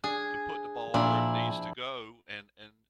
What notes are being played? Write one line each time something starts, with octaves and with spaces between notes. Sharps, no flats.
D4 G#4
A#2 F3 D4 E4